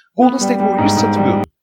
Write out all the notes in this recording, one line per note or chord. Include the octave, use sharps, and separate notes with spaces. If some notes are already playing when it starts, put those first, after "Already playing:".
B3
G3
G3
G#2
G#2
G3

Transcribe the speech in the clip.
Golden State Warriors satılıyordu.